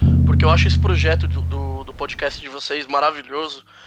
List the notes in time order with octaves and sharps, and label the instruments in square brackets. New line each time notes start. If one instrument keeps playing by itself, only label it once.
[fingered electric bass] E2 C3 A#3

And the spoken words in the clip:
porque eu acho esse projeto do, do, do podcast de vocês maravilhoso.